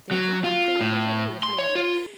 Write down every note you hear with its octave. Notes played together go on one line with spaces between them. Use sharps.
F#3
F4
A2
C6
C#5
F4